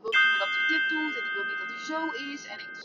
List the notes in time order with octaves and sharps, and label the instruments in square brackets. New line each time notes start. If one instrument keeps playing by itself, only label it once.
[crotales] D#6 F#6 G6 C7 E7 G7